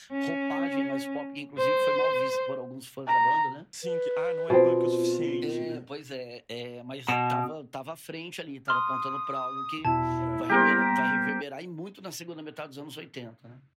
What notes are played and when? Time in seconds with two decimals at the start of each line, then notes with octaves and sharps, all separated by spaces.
0.12 C#4
1.58 C5
3.07 A#5
3.83 B4
4.50 B2 C4 F4
7.08 B2
8.68 C6 D#6 F6
9.85 E2 B2 E4 A5
10.49 G3 A#3 B3 G4 A#4 C5